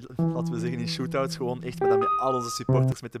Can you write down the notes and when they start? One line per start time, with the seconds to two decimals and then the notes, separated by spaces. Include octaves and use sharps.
0.19 E3
1.81 G4
2.01 D#6
2.69 C3